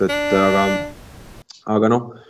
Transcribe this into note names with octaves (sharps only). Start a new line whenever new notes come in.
D4